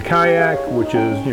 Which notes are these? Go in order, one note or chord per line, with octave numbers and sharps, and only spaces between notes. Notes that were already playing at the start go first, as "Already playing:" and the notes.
Already playing: G5
G4
G4
G#4 F5
C#5
D#4
D#4
C#4 G5
C#4